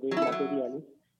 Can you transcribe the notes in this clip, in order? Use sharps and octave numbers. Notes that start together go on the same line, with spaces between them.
F#3
E4
A4
A3
F#3